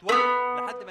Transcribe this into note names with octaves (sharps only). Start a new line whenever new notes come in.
A3 B3